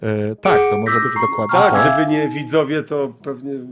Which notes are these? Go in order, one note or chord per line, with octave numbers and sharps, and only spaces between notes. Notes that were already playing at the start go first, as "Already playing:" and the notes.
G#4 F#5 D6 C#7 D7
D6 E6 G6 A#6 B6
A#5 C#6 C7
F#5 G5 A5 A#5 C#6 F6
E5 F5 G#5 D6 E6 G#6
D#4